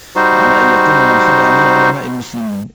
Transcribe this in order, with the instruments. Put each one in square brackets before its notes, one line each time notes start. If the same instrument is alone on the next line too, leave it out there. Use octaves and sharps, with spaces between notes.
[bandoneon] G3 D#4 F#4 C5